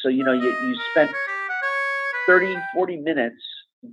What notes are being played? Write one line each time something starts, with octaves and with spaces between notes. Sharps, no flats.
E5
D#5
A#4
C#5
G4
F#5
C#5
B4
G5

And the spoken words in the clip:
So, you know, you, you spent 30, 40 minutes